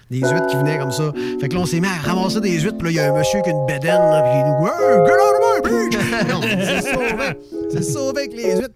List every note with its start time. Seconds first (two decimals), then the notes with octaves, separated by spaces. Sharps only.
0.22 C#4 F#4 B4 E5 A5
1.13 B3 D4 F#4
2.04 A3 C4 F4 A4 D5
2.96 G4 C5 D#5 G#5
3.86 F#4 B4 D#5 G#5
4.78 G#4 C5 F5
5.69 A#3 C#4 F4
6.61 D4 F4 G#4 C#5
7.52 E4 G#4 B4
8.43 F#4 A4 C#5